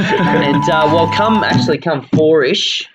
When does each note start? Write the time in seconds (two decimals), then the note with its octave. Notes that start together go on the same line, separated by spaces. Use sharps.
0.09 A5
0.17 B5
0.25 D3 G#3 D4 A5
0.36 B5
0.45 A5
0.54 B5
0.62 A5
0.72 B5
0.81 A5
0.88 G#2 G#3 C#4 B5
0.98 A5
1.08 B5
1.17 A5
1.25 B5
1.35 A5
1.50 G#3 B3 A5